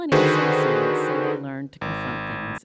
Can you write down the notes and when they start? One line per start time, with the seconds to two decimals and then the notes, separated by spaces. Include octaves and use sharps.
0.12 D3 D#3 F#4 G#4 B4 C5
1.81 G#1